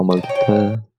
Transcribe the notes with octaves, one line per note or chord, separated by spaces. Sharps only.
D#5
A5
G5
C#5
G5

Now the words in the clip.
amal kita